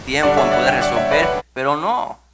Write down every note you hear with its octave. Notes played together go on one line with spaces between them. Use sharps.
D3 G3 D4 D5 F#5
C#5 E5
D5 F#5
E5 G5
D5 F#5
C#5 E5
B4 D5
D5 F#5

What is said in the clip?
tiempo en poder resolver, pero no.